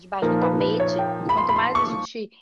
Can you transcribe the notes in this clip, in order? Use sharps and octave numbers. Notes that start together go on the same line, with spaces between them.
A#2 F3 A#3 D#4 A#4
B4
B4
C#5
G5
B5
C6
B5
C6
C#6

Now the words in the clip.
debaixo do tapete, quanto mais a gente